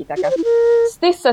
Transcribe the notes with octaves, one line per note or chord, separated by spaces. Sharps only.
F#4
D5
C5
E4
A#4